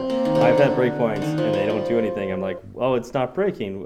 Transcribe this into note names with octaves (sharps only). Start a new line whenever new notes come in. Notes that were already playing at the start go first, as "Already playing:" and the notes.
Already playing: C4
A#3
D#3
C3
D3
D3
D3
D#3
F3
G3
F3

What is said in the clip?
I've had breakpoints and they don't do anything, I'm like, oh, it's not breaking.